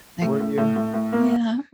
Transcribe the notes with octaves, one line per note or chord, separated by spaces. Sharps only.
A2
A2
A2
A2
A2
A#3